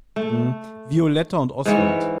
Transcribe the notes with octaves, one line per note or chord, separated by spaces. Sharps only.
A3
G#2 E3 C#5